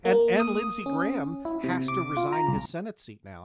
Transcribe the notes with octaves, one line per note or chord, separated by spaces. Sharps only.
A#3
D#6
C#4
E4
C3
D6
F4
A#5
C2